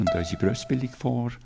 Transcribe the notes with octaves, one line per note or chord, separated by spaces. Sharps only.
E5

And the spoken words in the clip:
und unsere Berufsbildung vor